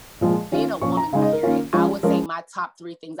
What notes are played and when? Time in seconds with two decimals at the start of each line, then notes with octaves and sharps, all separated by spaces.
0.21 A#2 F3 G#3
0.52 D#3 C#4 F4
0.81 A#2 F3 C#4 C#6
0.97 A#5
1.13 C#3 G#3 D#4 F5
1.22 D#5
1.32 A#4
1.43 D#3 A#3 C#4 F4
1.73 F3 G#3 C#4 F4
2.03 F3 G#3 C#4 F4 A#4